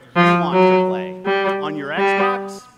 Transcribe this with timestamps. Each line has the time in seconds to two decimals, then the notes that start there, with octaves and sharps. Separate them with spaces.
0.16 F3
0.52 F#3
1.26 G3
1.98 G3